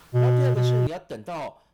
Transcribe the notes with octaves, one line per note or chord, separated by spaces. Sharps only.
B2
B2